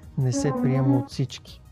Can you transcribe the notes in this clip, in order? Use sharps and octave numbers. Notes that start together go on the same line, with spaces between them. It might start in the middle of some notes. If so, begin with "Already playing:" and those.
C#4
C4
B3
C4
C#4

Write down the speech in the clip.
не се приема от всички.